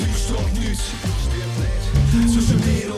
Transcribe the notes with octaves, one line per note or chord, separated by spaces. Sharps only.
C#2
A#3
A2 D#3 F3
D#2 A3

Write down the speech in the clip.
euch steht Zwischen Meer